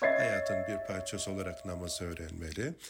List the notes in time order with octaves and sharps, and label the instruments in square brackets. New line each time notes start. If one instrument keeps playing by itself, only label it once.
[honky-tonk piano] C#5 D#5 E5 G#6 A6 C7